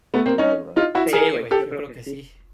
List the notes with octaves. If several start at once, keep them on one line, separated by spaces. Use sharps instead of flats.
A3 B3
A#3 C4
C#4 D#4
D#4 F4
E4 F#4
G#4 A#4
G4 A4